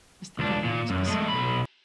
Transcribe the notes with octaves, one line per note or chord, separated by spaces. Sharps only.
C#2 D4
A#2
F#2
G#3 A3
B1 B5